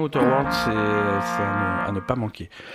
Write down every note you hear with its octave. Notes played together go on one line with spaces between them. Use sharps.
D#3 G#3
F3 A#3
F3 A#3